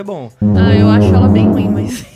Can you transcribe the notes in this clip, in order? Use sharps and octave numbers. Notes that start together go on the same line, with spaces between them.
G#2
F#2
G#2
F#2
G#2
A2
F#2
G#2